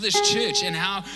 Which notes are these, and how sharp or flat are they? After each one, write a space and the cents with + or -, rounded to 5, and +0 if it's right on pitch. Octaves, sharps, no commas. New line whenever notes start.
G#4 -20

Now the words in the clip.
this church and how